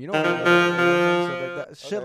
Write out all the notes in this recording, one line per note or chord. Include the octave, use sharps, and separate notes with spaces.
D#3
F3
F3
F3